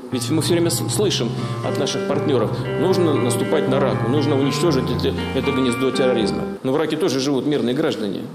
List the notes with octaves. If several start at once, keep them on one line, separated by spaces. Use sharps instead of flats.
A#2
C2
A#2
C2
C2
A#2
G3
G3
A#2
C2
G3
A#2
G3
G3
C2
A#2
A#3
D3
F2
F2
A#3
A#3
A#3
G3
D#2